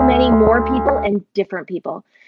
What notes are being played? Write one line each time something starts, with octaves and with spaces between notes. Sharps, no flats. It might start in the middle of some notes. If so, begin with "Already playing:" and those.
Already playing: D2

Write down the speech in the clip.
many more people and different people.